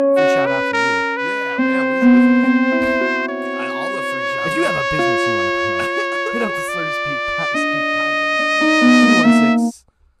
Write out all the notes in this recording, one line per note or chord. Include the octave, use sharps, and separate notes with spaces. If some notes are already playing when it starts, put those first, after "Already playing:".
Already playing: C#4
F#4
B4
A#4
B4
C4 C5
B3
C4
E4
F#4
C#5
F4
D5
D4 D#5
D4
D#4
B3
A#3
A#3 E5